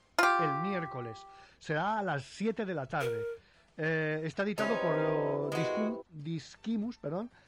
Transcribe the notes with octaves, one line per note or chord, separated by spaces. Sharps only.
F4 G4
A#4
C3 E3 C#4 D#4
G#3 F#4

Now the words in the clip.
el miércoles. Será a las 7 de la tarde. Eh, está editado por eh, Discum, Disquimus perdón,